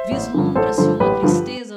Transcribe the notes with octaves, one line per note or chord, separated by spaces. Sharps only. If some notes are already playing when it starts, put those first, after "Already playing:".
Already playing: C5 E5
A1
G2 D3 F3
A1 A4 C5
G2 D3 F3 A4 C5
A1 G4 B4
G2 D3 F3